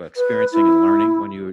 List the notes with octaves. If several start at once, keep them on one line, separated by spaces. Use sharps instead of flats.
B4
E4